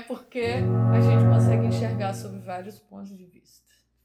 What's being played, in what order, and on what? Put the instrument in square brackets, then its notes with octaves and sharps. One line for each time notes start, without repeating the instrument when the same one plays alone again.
[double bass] F#2 A#2